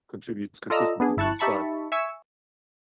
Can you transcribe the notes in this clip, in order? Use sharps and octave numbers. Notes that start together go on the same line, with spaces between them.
F4 A4 D5 D#5 A#5 E6
B3 D4 G#4
G1 E4 A5 C#6 F#6
D#4 G4 E5 A5 B5 C#6
E5 G#5 C#6 E6